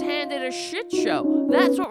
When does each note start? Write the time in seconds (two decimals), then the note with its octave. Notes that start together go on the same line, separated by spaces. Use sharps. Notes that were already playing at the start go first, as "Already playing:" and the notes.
Already playing: D#4 F4
0.93 F#4
0.97 D#4 F4
1.12 D4
1.23 C#4 D#4
1.49 B3 C#4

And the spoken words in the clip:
handed a shit show, that's what